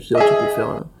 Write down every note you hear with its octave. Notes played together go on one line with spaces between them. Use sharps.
G#4 D#5 E5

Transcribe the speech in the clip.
C'est-à-dire, tu peux faire, euh,